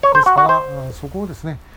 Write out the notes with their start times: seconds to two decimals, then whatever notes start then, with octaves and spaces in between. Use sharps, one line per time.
0.03 C#5
0.15 C5
0.26 F#4
0.38 F#4
0.49 C5